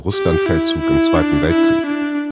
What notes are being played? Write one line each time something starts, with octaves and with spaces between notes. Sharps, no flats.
G4
E4
E4
D4
E4
D4